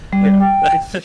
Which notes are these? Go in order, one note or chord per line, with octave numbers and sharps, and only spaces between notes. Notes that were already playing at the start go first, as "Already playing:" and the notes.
G3
G5